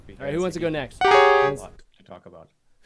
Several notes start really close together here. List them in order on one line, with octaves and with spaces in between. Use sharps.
F#5 G4 A#5 G#4 C#5